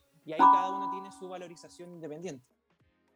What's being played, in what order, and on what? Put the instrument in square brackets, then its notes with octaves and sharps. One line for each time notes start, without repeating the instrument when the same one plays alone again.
[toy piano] C#4 A#5 B5 D6